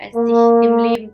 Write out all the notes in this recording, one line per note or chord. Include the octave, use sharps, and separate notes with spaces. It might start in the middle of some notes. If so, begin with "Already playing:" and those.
A#3